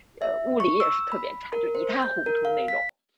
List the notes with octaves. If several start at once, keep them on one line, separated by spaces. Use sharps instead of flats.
E5
C#6
E6
B5
A#4
C5
G6
A#4
F5
B6